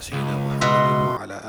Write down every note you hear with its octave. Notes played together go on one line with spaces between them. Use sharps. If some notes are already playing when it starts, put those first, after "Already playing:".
C#2
B2 F#4 E5 C6